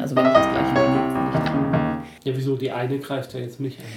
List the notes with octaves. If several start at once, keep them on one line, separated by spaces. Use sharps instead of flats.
C3 D#5
E5
C2 D#5
C2
C3 C#5
C3
C2
D#2
C#3
D#2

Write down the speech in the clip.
Also wenn ich jetzt gleich noch lebe, werde ich das mal machen. Ja, wieso? Die eine greift ja jetzt mich an.